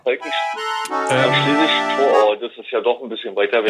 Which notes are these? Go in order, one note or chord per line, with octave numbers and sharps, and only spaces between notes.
E5 G5 G#5 B5
A4 A#5 C6 F#6
C#4 D#4 F#4 A4
F3 A#3 D4 G4 D5 E5
E4 F#4 G#4 C#5 A#5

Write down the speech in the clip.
Falkenst- Am Ähm, Schlesischen Tor, oh, das ist ja doch ein bisschen weiter weg.